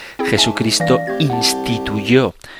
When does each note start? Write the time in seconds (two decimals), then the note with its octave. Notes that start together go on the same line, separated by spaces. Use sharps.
0.19 C4 E4 G#4
0.37 G#2 E5 G#5 A5
0.80 D#1 E3 D5 F5 A#6
1.07 C3 A3 G4 G#6
1.30 C2 F#5 A5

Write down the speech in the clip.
Jesucristo instituyó